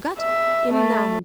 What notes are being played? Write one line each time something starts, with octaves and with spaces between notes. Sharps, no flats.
E5
A3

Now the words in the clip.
Gott, im Namen